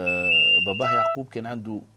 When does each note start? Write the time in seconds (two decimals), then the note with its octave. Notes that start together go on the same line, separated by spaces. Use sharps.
0.07 E7
0.31 F7
0.81 E5